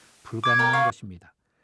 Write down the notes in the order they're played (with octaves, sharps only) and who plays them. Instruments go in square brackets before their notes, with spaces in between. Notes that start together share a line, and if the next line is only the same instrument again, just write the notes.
[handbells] D6 G#6
[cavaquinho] A#4 G5
[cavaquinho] F5 [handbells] C#6